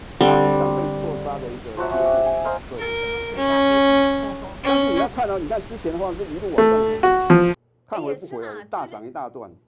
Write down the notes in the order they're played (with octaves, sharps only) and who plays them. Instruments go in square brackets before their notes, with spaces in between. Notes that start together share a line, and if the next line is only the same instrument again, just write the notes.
[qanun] D3 G3 C4 C6
[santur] F3 F#3 F#4 E5
C#4 F#4
G4
G#5
C5 D#5 F5 A#5
[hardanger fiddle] A#4
C#4
C#4
[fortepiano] A3
F#4
F3